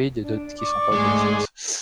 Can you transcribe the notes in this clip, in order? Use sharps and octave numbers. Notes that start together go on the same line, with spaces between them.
D4
D5 C#6 D6
G#2 G#3 A3 G#4